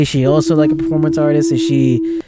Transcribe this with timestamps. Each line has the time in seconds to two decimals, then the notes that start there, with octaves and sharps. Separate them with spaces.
0.25 F#4
0.33 E4
0.45 E4
0.55 D#4
0.76 E4